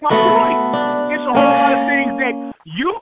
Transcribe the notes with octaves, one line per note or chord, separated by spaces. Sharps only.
A3 B3 F#4
D4
A#3 C#4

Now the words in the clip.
my point. It's a whole lot of things that you